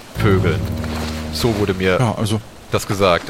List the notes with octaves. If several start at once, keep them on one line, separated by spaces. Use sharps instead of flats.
A1 G2
D#2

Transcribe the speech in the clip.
Vögeln. So wurde mir Ja, also, das gesagt.